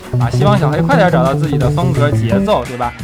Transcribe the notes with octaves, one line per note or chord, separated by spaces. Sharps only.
B2
B2
D3
C3
D3
E3
E3
E3
D3
D3
C3
D3
C3
B2
A2
G3